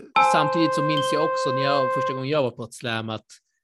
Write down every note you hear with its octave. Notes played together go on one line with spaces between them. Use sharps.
C5 G#5 A5 E6
G7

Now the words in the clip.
samtidigt så minns jag också när jag första gången jag var på ett slam att,